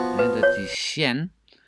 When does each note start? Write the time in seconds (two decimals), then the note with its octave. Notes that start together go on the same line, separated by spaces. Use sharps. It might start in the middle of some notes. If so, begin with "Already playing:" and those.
Already playing: F3 B3 F#4
0.19 B4
0.43 C#5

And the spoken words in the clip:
dat die Shen,